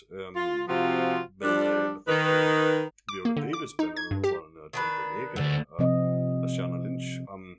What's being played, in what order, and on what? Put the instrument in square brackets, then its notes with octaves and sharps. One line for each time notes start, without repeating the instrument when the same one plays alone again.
[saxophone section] F4
C3 F3 C4 F4 F#4
F3 G3 D4
D#3 B4
[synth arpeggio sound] D6
A#3
D3
D6
D#4
G#6
G2
G4
[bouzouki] D#3 D4 B4
[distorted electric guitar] D2 G2 [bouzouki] D3
[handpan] C3 F3 C4 D#5